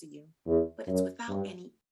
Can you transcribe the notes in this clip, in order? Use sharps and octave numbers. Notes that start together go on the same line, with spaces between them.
E2
F#2
G2